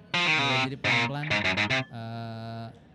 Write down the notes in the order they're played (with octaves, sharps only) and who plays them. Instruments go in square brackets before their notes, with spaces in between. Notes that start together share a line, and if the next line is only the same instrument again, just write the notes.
[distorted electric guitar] F3
D#3
C#3
C3
G#2
A#2
G#2
F#2
G#2
C3